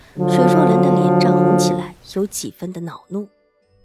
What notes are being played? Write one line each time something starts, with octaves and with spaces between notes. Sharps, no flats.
D3 F3 F#3